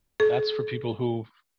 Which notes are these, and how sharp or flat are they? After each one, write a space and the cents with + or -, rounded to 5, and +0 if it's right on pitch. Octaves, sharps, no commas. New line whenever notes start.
A4 -45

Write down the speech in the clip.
That's for people who